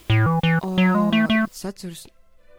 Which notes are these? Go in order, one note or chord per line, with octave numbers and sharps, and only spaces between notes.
A2
E3
E3
F#3
G#3
A3
A3